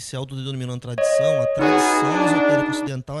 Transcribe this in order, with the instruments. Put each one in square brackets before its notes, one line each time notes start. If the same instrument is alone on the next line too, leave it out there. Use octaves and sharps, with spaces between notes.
[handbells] C#5 D#5
[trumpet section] B3 F#4 G#4 [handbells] D#4
[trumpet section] D4